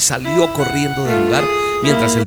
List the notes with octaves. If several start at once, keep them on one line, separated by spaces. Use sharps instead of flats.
E4
F#5
A3 F4
G#4 D#6
A#3 E4